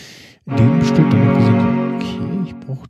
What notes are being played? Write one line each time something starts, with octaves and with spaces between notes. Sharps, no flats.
C#3 F#3 A#3 C#4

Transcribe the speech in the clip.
Den bestellt, dann noch gesehen, so, okay, ich brauche